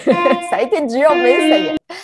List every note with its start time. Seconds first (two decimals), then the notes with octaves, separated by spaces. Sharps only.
0.12 F4
1.10 F4
1.39 D#4